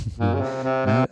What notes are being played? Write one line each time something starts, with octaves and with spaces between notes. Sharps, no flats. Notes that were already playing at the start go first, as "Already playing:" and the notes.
A#2
C#3
C3
C3
C3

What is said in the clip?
Mhm. Ne?